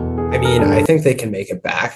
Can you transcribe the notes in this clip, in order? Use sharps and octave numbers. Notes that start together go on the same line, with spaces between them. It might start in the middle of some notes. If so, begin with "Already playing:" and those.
Already playing: E2 B2 A4
G#4
A4
A#4
G2 D3 A4